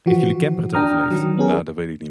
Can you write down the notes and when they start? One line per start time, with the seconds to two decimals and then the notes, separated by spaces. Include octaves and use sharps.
0.06 E3 F3 F#4
0.73 D4 G5 A#5 D#6 F6
1.11 D#3 F#3
1.38 B3 C#4 G#4 A#4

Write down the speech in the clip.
Heeft jullie camper het overleefd? Nou, dat weet ik niet.